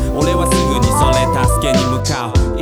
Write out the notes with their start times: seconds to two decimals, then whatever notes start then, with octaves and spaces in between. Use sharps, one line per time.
0.13 C4
0.73 B3
0.84 C4
0.94 D4
1.04 E4
1.26 B4
1.49 D5
1.64 E5
1.79 D5